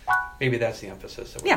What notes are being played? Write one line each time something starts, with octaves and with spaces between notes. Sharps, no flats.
F#5 G#5 B5 C#6 F#6